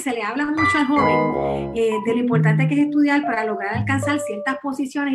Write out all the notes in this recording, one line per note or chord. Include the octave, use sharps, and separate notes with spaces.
D6 B6
D#3 G#3 B3 B5 C7
C#2
B5
B3
D#3
D4
F5
G#2
D5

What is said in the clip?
se le habla mucho al joven eh, de lo importante que es estudiar para lograr alcanzar ciertas posiciones